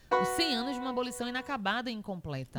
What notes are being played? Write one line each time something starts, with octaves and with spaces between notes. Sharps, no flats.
F#4 B4 F#5 B5 C#6